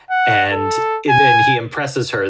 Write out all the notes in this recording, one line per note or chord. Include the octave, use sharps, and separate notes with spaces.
F#5
A4
G#5